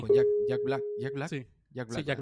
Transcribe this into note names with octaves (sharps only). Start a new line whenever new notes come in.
G#4